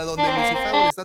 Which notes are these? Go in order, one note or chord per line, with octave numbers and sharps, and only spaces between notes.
D4
C4
A#3
C4
D4